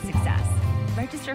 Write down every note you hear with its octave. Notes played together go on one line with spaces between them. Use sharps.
G3
F2 G#2 G#3
F2
C3